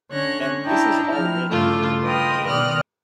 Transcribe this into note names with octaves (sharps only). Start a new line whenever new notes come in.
D3 C#4 C#5 F#6 A#6
D4 E4 D#5 G5 A5 A#5
F3 E4 F6
G2 C#3 A3 F4 D6
B4 D#5 G5 C6 D#6 F6
B2 D#3 D5 D#6 F6 F#6